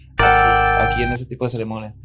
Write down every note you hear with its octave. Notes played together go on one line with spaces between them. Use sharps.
G#1 A4 A#4 D5 F#5 G5